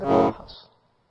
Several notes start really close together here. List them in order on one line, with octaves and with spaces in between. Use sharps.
C#3 F#2 A2